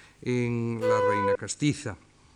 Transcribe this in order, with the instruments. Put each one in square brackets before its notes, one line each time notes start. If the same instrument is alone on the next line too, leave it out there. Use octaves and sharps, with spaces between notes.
[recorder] B4